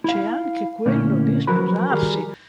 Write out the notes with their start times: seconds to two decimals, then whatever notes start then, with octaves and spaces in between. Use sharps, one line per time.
0.04 E4 F5
0.86 A#2 D3 A3 A#3 C#4 E4
1.47 F3 F#3 F#4 A#4 B4 B5
1.90 D#3 G3 F#4 G#4 A#4 A#5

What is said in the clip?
c'è anche quello di sposarsi,